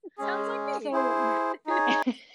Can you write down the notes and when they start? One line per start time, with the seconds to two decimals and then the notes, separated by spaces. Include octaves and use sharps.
0.18 G#3 C#4 G#4
0.92 E4 G#4 C5
1.66 D#4 G#4 C#5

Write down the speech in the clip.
sounds like me. So,